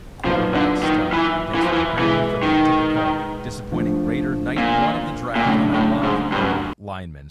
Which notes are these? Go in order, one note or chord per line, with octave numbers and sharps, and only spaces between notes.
A#2 F3 F#3 B3 D#4
D3
D#3
E3
E3
F3
E3
B2 E3 G#3 B3
D#3
D3 F3 A3
A#2
A#2
A2 C#3 F#3 A3 D4
A2
G#2
G2
F#2